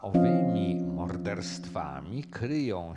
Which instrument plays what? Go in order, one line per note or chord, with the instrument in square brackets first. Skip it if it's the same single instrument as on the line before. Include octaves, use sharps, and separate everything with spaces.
[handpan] F3 C4 C#4 F4 D#5 F5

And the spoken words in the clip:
owymi morderstwami kryją